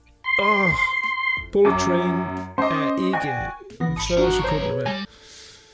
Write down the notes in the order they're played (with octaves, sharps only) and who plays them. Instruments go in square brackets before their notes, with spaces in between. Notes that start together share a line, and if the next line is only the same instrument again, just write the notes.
[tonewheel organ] C6
[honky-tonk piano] F#2 [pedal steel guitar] G#5 D6
[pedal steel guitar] C#4 D6 [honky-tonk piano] C5 D#5
[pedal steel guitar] F#4 D5 G5 [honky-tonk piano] G#5
[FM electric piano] E3 B5 A#6 [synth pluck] B3
[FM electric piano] G#1 A5 C#7 [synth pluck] B5 D#6
[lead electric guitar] F2 A#4 [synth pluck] D4 [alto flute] F#4
[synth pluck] C5 A#5 [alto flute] C#5
[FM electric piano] G#4 B4
[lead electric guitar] G3 [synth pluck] G#5 [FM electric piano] A#6